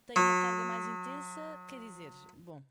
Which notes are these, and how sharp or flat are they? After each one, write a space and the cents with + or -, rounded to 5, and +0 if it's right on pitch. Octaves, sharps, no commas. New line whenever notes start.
F#3 -35